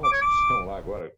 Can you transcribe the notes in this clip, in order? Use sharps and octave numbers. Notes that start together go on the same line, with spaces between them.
D6
C#5
D6